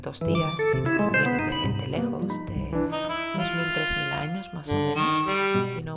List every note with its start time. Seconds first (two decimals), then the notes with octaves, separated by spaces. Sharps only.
0.21 E3
0.35 D6
0.59 A4
0.73 C3
0.86 E4
0.99 G#3
1.14 C5
1.26 B3
1.39 D#4
1.52 B5
1.64 G#2
1.96 G3 A#3 B3
2.30 D#4 B5
2.56 C2
2.73 E3 D4
2.91 D#4
3.09 E4
3.38 F4
4.67 D3
4.95 D#3
5.27 G3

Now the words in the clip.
dos días, sino viene de, de lejos, de 2.000, 3.000 años más o menos, sino